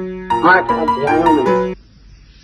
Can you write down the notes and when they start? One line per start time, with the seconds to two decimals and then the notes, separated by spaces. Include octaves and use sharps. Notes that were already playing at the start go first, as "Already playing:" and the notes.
Already playing: F#3
0.30 A#2 A#5
0.69 A#3 B5
0.88 B5
1.07 A#2 G5
1.26 A#5
1.46 F#3 B4